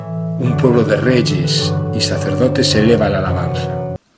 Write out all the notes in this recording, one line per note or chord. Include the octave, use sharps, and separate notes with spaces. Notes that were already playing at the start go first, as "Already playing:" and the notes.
Already playing: A2 E3 E5
F#2 D3 F#3 D5
D5
B4
G4
A2 E3 G4
A4
B4
G2 D3 F#3 B4
G2 F#3 D5
D5
C5
E2 C3 F#3
F#2 E3
B4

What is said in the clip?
Un pueblo de reyes y sacerdotes eleva la alabanza.